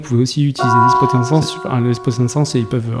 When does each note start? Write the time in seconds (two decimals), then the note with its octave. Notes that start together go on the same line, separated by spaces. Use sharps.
0.59 F#4 F5 B5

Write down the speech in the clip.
pouvez aussi utiliser des spots instances. Les spots instances, et ils peuvent